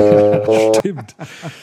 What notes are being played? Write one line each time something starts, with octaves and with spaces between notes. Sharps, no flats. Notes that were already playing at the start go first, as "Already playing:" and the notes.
Already playing: G#2
A2